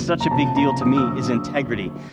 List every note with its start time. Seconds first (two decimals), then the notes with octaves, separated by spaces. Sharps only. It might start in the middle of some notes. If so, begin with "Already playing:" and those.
Already playing: E2 C#3 F#3 A#3
0.20 A#5
0.30 C3 F3 A#3 C#4 A5
0.56 A#5
0.81 D3 F#3 A#3 D#6
0.97 E6